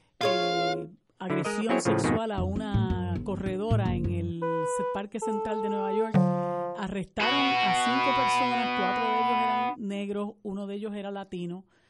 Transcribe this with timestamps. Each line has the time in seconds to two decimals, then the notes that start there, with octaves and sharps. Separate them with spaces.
0.21 F4 G#4 C#5 F5
1.30 D3 E4
1.45 G#3 A#4 D#5
1.69 F#3 C4 E4 G#4 C#5
1.85 A2 C#3 F3
2.04 F2 G#2 B2 D#3
2.38 F2
2.56 C4
2.74 A2
2.90 F#2
3.16 G1
3.46 D4
3.71 A2
3.85 F#1
4.04 F#2
4.42 B4
5.22 A4
6.14 D3 F3 F#3
7.21 B3 F#4